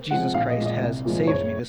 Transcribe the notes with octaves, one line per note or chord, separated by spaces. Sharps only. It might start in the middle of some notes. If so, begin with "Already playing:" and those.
C3 F3 G#3 F#5
A#1 F5
D#5
A#2 G#3
D#5
C2
A#2 F3 G#3
F#1 C#5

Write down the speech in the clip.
Jesus Christ has saved me. This